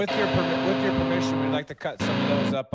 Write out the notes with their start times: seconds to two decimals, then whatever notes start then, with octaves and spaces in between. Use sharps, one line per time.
0.08 C4 G#4 C5 E5 F5
2.01 A2 G3 B3 C#4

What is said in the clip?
with your permit, with your permission, we'd like to cut some of those up.